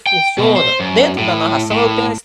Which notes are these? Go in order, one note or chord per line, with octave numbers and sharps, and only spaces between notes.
G5
B2
C5
F#2
A2
A2